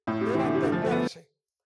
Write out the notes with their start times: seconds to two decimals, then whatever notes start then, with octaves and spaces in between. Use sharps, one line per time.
0.07 A2
0.21 C3
0.35 E3
0.44 D3
0.54 C3
0.63 D3
0.72 F3
0.82 A3
0.91 B3